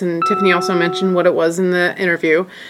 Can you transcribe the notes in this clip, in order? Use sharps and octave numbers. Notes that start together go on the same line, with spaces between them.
F#4 E6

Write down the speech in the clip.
And Tiffany also mentioned what it was in the interview.